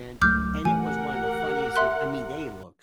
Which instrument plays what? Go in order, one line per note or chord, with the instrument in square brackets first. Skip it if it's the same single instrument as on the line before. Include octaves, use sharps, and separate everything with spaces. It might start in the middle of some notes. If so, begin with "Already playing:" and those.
[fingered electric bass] C#2 F#3 A3 [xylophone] D6 F6 G6
[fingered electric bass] E3 A3 [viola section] G4 A#4 F#5 [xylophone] G#5
[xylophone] E5 C6 F#6